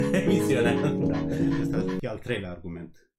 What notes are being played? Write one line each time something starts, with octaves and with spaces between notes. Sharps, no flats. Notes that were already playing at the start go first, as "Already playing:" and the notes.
Already playing: C#2 C#3 G#3 B4
G#2 D#3 A#3 G#4
A#4
G#2 F#3 C#4 G#4
D#2 D#3 A#3 C#4
D#2 C#3 E3 A#3
F#3 C#4 A#4